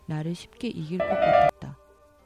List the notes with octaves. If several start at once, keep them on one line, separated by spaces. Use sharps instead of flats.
D5 E5
E5 F#5
D#5 F5
D5 E5